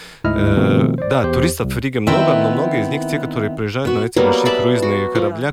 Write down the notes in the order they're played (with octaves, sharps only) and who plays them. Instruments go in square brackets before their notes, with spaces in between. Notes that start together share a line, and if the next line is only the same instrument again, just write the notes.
[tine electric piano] D2 G#2 E4 D#5 F6
B2 D#3 F3 A3 C4
C5 D5
E2 G4 C5
C2
[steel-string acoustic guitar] D#3 B3 C4 E4 E5 G5
B3 F#4
[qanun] F#3 G3 A#3 B3
D5 E5 A5 B5
F#4
F3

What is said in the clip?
Э, да, туристов в Риге много, но много из них те, которые приезжают на эти большие круизные корабля, да.